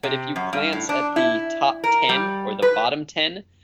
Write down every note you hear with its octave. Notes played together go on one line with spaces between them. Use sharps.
C3
F#2
G2
A2
D4
E4
A#4
G3
B4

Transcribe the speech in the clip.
But if you glance at the top 10 or the bottom 10,